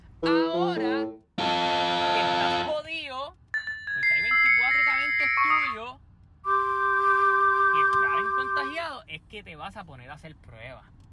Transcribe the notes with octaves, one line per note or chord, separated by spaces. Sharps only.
E3
F3
A2
F4 A4
A6
A6
G#6
C7
E6
C#7
A#6
C#7
D7
C#6
D#6
G4 C6 D6 G6